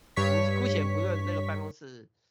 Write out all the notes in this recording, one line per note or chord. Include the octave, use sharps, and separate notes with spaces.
G2 C#5 C#6 B6